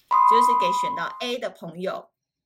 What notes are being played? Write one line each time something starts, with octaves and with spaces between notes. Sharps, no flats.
B5 C6 D#6